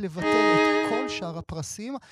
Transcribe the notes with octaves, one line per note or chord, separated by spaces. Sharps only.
D#4 G#4